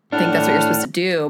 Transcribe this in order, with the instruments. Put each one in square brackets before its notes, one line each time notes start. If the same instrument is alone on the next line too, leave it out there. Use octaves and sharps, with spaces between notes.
[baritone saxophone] A2 [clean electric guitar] D4 [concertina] F#5 F6